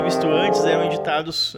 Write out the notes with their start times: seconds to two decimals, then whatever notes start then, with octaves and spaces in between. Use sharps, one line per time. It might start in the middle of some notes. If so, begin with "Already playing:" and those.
Already playing: F2 C3 D#3
0.28 G2 D3 F3 G#4
0.63 G4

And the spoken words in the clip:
visto antes eram editados